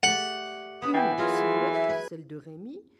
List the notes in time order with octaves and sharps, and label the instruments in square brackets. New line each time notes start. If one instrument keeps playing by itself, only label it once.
[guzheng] A3 G4 D5 [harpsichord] F#5
[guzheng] B3 B4 [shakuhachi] D#6
[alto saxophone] E3 [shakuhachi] G5
[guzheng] F#3 G#4 A#4 [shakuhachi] F4
[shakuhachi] E5
[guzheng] B4 G#5